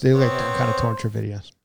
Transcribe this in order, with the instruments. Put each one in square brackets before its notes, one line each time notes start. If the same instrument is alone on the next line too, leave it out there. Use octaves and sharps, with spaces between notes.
[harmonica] B3 C4 C#5 [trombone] C5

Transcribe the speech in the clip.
They look like Yeah. kind of torture videos.